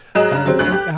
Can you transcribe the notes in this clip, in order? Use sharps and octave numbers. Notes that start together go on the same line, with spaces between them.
G#2 F#3 G#4 D#5 F#6 E7
G2 A#5
C#3 F#3 G3 C4
D2 F#6
G4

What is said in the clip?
Ähm, und er